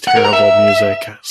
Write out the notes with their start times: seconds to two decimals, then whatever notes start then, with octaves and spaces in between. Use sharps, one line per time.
0.08 F#5
0.16 A#4
0.24 A#5
0.33 E5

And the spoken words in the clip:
terrible music. It's